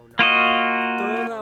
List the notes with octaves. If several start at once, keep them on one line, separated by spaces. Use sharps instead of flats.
A#3 F4 F#4 D#5